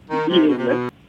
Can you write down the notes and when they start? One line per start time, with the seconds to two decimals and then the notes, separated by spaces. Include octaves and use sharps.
0.10 D#3
0.29 C3
0.48 B2
0.58 C3
0.67 B2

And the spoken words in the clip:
e, eu, né?